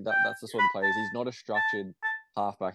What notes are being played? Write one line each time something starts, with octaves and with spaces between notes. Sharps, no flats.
G5
B5
A5
A5
A5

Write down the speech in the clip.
That that's the sort of player. He's not a structured halfback.